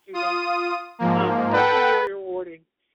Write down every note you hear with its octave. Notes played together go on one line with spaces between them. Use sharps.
F4 D#6 D#7
G#2 F3 A#3
A4 B4 F#5 G5